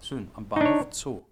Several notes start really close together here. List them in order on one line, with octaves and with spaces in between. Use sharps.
D#4 D4 C#5